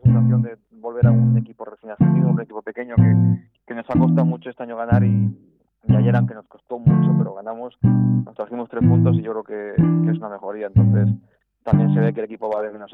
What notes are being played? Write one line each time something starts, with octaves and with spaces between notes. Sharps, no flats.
B2 A3 C4
B2 A3 C4
D3 F3 A3 C4
A2 F3 B3
E3 B3 D4
A2 G3 C4
B2 G3 C4
D3 F3 A3
B2 G3 B3 D4
A2 E3 B3
E3 B3 D4
A2 G3 C4
D3 G3 D4